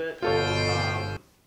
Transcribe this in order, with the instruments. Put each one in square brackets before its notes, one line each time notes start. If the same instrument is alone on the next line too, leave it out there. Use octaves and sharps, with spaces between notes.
[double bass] G1 [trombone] B2 [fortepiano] F4 A4 C#5 [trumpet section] C5 G5